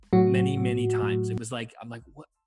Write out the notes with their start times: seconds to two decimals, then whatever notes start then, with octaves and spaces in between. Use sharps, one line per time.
0.13 A2 F#3 F#4
0.57 A2
1.02 A2